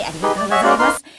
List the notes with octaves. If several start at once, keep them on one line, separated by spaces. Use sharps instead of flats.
D#4 G4 G#4 B4
D5
C#5 D#5 E5 F#5 G#5 C#6
G#3 A#3 C#4 F#4 A#4 D5
A#3 D#4 B4 C6 F6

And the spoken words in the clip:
はい、ありがとうございます。